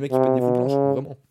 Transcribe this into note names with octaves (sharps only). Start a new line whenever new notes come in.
C3
B2
C#3